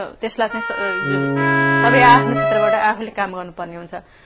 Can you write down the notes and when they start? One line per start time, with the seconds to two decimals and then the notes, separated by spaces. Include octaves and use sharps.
0.51 A#4
1.03 C#3
1.36 E4
2.35 E5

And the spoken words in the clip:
त्यसलाई चाहिँ सबै आफ्नो क्षेत्रबाट आफूले काम गर्नुपर्ने हुन्छ।